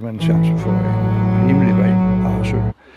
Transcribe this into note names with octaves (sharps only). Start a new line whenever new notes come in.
A1 A2 E3
F#3
B1 A2